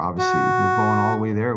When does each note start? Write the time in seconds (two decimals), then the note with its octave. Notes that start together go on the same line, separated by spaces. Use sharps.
0.18 F#4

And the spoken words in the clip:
Obviously, we're going all the way there.